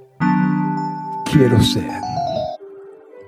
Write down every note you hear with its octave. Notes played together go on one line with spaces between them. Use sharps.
D#3 F#3 B3 D4 A5
A5
G3 B3 D4
G#5
F#5
F5
E5
D#5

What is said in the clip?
quiero ser